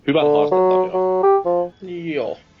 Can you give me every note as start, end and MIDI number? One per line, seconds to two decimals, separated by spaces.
0.21 0.45 50
0.51 0.83 54
0.94 1.20 54
1.23 1.37 67
1.45 1.62 53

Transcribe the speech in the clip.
Hyvän haasteen tarjoaa. Joo,